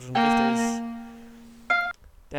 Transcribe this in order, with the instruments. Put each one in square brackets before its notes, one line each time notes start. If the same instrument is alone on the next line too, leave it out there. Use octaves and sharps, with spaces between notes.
[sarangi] A#3 [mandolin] G5
[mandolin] F5